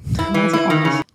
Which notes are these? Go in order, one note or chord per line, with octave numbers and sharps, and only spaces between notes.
E4
E3
E4
D#3
C#3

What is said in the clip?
Weiß ich auch nicht.